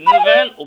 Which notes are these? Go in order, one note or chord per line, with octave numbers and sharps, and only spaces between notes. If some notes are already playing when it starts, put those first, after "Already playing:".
B5
F5
G#5
D5